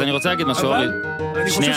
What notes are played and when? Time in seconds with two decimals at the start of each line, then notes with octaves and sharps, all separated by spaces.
0.11 D#4 D#7
0.26 B3 E6
0.41 D#3 D#6
0.52 C#6
0.57 D#4
0.73 D#4 F#6
0.88 G#3
1.03 D#3
1.19 D#3
1.35 D#3 G#6
1.50 D#3 C#7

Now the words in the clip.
אני רוצה להגיד משהו, אבל. אני שנייה.